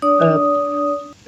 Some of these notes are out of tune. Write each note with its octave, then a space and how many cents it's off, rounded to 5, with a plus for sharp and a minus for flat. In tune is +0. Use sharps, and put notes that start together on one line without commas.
D4 +0 D5 -40 D#6 +0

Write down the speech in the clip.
eh,